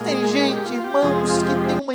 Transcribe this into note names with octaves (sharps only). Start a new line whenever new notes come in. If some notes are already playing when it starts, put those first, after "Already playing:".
Already playing: A#2 G#3
G#4
G4
F4
G4
F2 C3 F3 G#3 G#4
G#4
F4
G4
G4